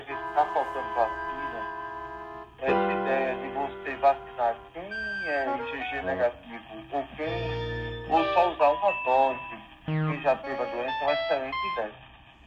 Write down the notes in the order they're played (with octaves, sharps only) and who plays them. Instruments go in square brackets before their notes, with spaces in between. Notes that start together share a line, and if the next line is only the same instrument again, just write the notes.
[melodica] E4 F4 G#4 [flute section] B5 G6
[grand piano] G3 F4 G4 B4 F5
[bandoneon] G6
C#4
A#4
F#5
F#2
[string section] A#1 D#4 A6 [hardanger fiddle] A#4
[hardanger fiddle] G4 [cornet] D5
[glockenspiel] B5
E7
[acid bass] D#3
[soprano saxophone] C#4
A5
E5
C6